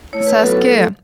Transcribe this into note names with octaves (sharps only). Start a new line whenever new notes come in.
A3 E4 C#5
B4
F#3 B3 D#4 F#4 A4
A3 E4